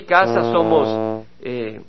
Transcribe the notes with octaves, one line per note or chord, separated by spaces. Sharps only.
A#2
A2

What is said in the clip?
casa somos eh,